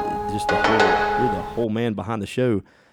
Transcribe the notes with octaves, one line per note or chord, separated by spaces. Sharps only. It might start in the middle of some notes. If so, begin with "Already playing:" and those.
Already playing: G#3 G#4
G#3 G#4
A3 A4
G#3 G#4